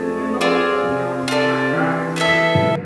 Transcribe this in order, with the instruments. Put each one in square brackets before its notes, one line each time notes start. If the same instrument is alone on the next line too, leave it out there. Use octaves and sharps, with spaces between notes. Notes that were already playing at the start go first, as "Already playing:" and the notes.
Already playing: [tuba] F2 [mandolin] A3 D4 G#4
[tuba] F2 [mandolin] C4 F4 G#4 D5
[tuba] C3
[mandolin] F4 A4 D5
[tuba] E3
[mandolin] B3 E4 A4 E5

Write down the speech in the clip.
e não confiamos na carne, como Filipenses